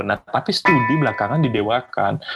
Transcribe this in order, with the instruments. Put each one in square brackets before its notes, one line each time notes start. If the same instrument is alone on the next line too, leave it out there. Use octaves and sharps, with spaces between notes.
[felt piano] B5 A6 B6 C#7 D#7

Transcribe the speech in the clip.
Nah, tapi studi belakangan didewakan,